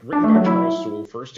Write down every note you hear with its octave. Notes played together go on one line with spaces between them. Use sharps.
D4
A3
F#3
E4